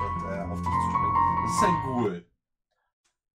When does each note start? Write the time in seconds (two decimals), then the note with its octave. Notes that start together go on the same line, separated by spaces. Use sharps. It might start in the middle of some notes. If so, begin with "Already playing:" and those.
Already playing: F1 B5 C#6
0.16 F3
0.44 F2
0.66 B5
0.72 C3 A#5 C6
0.94 B5 C#6
1.00 F1
1.15 A#5 C6
1.29 F3
1.37 B5 C#6
1.57 G#1 A#5 C6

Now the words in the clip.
und äh, auf dich zu springen. Das ist ein Ghoul.